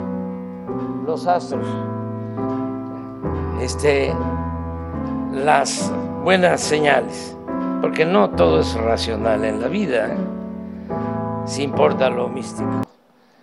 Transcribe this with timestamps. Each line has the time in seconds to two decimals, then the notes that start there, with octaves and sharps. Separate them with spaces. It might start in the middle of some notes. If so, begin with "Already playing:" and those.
Already playing: F#2 F#3 B3
0.67 B2 G3 C4 G4
1.52 A2 G3 B3
2.37 C3 G3 C4 E4 G4
3.22 E2 D3 G3
4.08 E2 C3 E3 B3
4.93 D3 A3 C4
5.77 G2 E3 B3 D4
6.62 E3 G3 B3
7.48 F#3 C4 E4
8.33 E2 C3 E3
9.19 C3 G3 C4 E4
10.03 F#3 A3 D4
10.89 A2 E3 G3 B3
11.73 F#2 E3 A3 D4 G4
12.58 A2 F#3 C4 G4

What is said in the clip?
los astros, este, las buenas señales porque no todo es racional en la vida, ¿eh? Si importa lo místico.